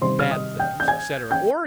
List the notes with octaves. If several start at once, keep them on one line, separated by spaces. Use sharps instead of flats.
C3 D#3 G3 C5 C6
F6
D#5 D#6
G5 G6
G6
G#5 G#6
G5 G6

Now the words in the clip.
bad things, etc. Or